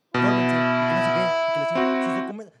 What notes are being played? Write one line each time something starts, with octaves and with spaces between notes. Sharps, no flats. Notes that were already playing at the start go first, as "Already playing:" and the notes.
B2 E4
C4 F#4